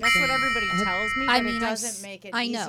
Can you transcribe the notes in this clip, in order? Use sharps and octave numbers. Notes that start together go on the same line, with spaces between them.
E6 A#6 C7 D7 F#7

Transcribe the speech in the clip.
That's thing. what everybody tells me, but I mean, it doesn't s- make it I know.